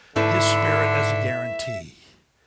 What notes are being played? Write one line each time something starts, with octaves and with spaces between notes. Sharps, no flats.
G#2 D3 A3 E4 B4 E5